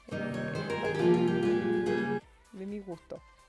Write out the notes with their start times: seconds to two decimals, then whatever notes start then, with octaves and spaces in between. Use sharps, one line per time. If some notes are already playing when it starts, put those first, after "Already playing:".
0.11 C3 D#3 G3 A#3 D#4
0.34 C#5
0.55 D#3 G#3 C5
0.70 A#4
0.84 G#4
0.94 G4
0.99 C3 F3 A#3 F4
1.14 F4
1.27 G4
1.43 A#2 G#3 F4
1.86 C#3 G3 A#3 G#4